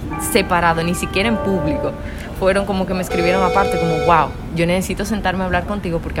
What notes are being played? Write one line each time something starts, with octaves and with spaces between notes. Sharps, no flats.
D#4 G4 G#5
A2 D4
A4 B4 F#5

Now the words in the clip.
separado, ni siquiera en público. Fueron como que me escribieron aparte, como, wow, yo necesito sentarme a hablar contigo porque